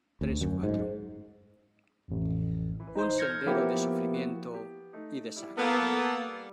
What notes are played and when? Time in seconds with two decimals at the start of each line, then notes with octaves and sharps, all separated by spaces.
0.21 D2
0.41 F#2
0.63 G#2
2.08 A1 F2
2.95 D#4 C5
3.18 F6 G6 G#6 A#6 C#7
3.46 F3 A#3 B3 E4 G4 A#4
5.57 A#3 B3 A4